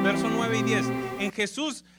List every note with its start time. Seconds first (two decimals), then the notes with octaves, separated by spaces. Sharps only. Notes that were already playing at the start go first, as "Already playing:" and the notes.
Already playing: E3 G3 C4 G4
0.45 B2 A3 C4 G4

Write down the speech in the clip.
versos 9 y 10. En Jesús